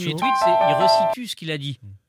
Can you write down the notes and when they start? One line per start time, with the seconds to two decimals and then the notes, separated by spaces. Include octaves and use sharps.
0.22 G5 C6
0.41 E5 A5
0.60 D5 G5
0.80 E5 A5